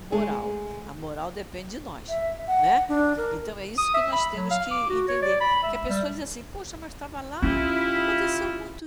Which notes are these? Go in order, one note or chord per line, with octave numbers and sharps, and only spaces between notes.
G#3 A3 G#4
E5
F#5
D4
A#4
D#6
E5
B5
F#3
F5
D6
F#4
C#5
D5
B5
E5
G3
C#4 E4 F4 G4